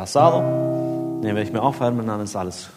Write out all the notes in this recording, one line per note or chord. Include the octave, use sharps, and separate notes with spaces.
C3 E3 D#5 F#5